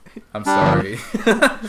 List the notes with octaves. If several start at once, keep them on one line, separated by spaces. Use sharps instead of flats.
G3 D4
G1 F3